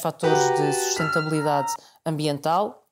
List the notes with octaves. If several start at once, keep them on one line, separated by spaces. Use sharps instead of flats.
F#4 G4 B4 A#5
A5
E6 F6 B6
A#5